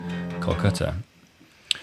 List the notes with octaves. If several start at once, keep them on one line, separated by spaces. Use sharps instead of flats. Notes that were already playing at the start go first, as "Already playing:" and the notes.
Already playing: F2
C3 D#5
F2
F2 C#5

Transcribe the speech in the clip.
Kolkata,